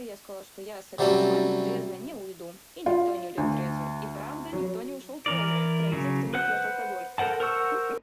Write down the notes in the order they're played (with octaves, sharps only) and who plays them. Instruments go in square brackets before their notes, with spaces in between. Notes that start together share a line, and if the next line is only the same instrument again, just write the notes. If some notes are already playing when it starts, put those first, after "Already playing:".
[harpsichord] C3 F#3 G3 A3 C#4
[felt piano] F4
D2
F#3
[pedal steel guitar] E3 A#4 D5
C#3 F#3
B4 C5 F#5 F#6
A4 A#4 C5 F#5 A5
A#4 C5 F#5 C#6 E6